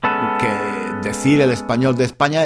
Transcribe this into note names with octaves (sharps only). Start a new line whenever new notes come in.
G#3 B3 C#4 A4